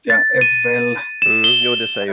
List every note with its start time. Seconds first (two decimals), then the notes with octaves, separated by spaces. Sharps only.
0.10 A6
0.41 D#7
1.22 E7
1.44 G7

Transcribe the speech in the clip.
jag är väl Mm, jo, det säger